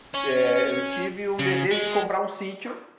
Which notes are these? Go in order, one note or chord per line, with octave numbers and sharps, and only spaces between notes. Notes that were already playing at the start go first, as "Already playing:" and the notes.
C#4
C#3
G#3